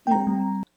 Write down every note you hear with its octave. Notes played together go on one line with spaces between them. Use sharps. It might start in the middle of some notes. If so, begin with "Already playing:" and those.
G5
C4 A#5
G3